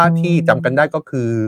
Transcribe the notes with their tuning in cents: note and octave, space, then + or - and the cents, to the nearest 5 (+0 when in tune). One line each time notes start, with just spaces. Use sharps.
E3 +5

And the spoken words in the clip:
ที่จำกันได้ก็คือ